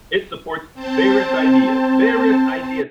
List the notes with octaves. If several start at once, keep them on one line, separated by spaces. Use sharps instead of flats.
C4 C5 A5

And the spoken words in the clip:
It supports various ideas. Various ideas.